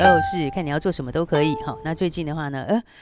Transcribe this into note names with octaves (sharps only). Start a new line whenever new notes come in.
G5
A4